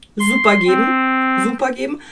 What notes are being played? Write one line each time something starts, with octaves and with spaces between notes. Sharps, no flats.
C6
C4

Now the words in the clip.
super geben. Super geben.